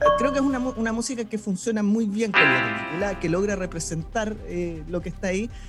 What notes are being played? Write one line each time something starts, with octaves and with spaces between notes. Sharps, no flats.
D5 C#6
G3 G#3 C4 E4 F4 G4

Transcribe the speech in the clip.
Creo que es una, una música que funciona muy bien con la película, que logra representar eh, lo que está ahí,